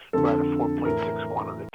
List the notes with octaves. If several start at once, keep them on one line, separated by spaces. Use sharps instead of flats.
F2 D3 A4
A2 E3 A#4